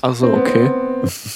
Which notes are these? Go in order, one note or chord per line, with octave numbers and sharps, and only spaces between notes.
C4
B3
C4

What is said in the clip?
Ach so, okay.